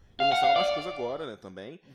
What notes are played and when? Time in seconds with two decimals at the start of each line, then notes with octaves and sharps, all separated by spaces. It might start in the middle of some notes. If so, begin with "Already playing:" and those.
0.20 F5
0.32 F#5
0.44 F5
0.56 D5